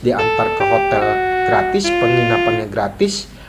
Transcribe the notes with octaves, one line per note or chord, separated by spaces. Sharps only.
A4
G4
F#4
F4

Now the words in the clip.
diantar ke hotel gratis, penginapannya gratis,